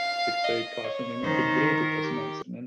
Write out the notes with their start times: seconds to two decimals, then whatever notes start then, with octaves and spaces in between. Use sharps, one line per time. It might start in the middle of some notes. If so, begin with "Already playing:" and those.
Already playing: F5
0.44 D#5
0.85 C#5
1.24 D#3 C5
1.64 A#4
2.04 G4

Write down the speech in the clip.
tik tai klausimas, žinai, nu, kaip greitai tas nueis, ne?